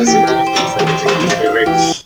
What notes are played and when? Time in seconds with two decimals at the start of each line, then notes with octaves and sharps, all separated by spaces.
0.07 E3 G4
0.27 G4
0.47 C5
0.67 G4
0.87 C5
1.07 C5
1.27 F5
1.46 F5
1.66 E3 G4